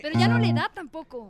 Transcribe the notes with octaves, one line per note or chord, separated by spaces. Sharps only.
A#2